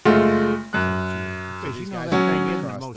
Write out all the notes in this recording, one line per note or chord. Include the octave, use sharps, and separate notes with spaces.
F#1 G#3 A3 F4
F#2 F#6
F#3 C#4